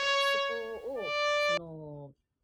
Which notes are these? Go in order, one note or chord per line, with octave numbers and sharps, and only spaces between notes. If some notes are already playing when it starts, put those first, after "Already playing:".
Already playing: C#5
D5